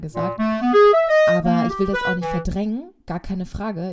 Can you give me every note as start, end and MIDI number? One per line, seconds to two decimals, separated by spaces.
0.13 0.33 46
0.38 0.57 57
0.62 0.72 59
0.73 0.92 68
0.94 1.05 76
1.09 1.35 75
1.44 1.69 58
1.70 1.89 67
1.93 2.13 71
2.22 2.39 52